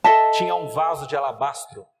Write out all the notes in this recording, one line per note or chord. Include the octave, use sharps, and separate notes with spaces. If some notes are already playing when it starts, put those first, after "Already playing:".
A4 D#5 E5 A5